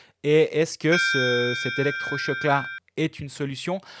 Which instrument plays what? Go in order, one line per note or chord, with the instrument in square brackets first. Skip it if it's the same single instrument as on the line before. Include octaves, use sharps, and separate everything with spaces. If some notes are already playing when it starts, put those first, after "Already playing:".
[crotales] F6 G6 C#7 D7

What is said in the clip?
Et est-ce que ce, cet électrochoc-là est une solution?